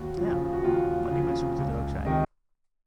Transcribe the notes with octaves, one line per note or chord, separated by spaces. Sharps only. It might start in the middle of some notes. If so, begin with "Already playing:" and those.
Already playing: D#2 F#4
C#3 F3
F#4
D#2 F4
C#3 F3
C#2
C3 D#3 D#5